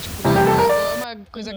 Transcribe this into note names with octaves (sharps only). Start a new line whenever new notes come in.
F1 E2 C3 G3 E4
G4
A4
A#4
D5